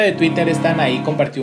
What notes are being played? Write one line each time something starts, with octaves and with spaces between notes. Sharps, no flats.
G#2 C#3 F3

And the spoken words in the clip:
de Twitter están ahí, compartió